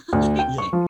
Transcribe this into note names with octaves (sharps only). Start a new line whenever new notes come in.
D2
G5
C#6
F3